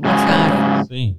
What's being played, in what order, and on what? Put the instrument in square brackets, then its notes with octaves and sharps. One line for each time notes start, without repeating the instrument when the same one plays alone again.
[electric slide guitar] G#2 C#3 F#3 G#3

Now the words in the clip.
Por suerte. Sí.